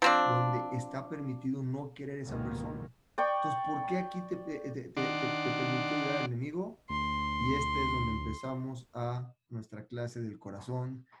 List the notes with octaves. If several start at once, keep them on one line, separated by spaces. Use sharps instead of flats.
F3 C4 D4
C#2 G#2 B2 D3 D#3 A#3
D5 G5 C#6
D#3 D4 F#5 C6 D6
D2 C6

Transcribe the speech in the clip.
donde está permitido no querer a esa persona. Entonces, ¿por qué aquí te, te permitió ayudar al enemigo? Y este es donde empezamos a nuestra clase del corazón.